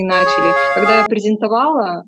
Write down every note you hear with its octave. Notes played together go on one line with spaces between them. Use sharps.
C#5
G#4
C#5
F5
F5
G#4